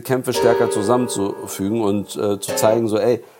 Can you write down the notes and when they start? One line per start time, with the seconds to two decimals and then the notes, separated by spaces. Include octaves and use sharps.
0.34 G3 C#4 D4 G#4 A#4 B4
2.48 D3 F#3 C4 G#4 A4